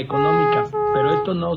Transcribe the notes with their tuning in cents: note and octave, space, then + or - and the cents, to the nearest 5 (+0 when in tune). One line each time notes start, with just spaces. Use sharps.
G#4 +5
G#4 +15